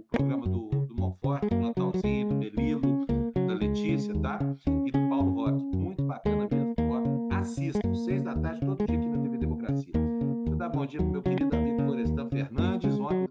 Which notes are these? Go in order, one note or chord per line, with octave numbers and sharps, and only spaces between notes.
A#3
C#3 C#4
F#2
C#3
F#2
C#3
G#3
F#2 A#3
C#3 F#3
F#3
C#2 G#3
C#3
C#2 A#3
C#3 C#4
C#2 A#3
C#3 F#3
C#2 G#3
C#3
D#2
C#3
D#2 C#4
C#3 C#4
F#2
C#3
F#2
C#3
D#2 G#3
C#3 A#3
D#2 A#3
C#3
F#2
C#3
G#3
F#2 A#3
C#3
D#2
C#3
G#3
D#2 A#3
C#3
D#2
C#3
D#2 A#3
C#3
D#2
C#3
D#2 F#3
C#3 F#3
C#4
D#2 A#3
C#3
D#2
C#3
F#2 A#3
C#3 G#3
F#3